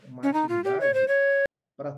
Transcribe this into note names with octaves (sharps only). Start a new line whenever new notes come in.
C#4
D#4
F4
G4
C#5
C5
C#5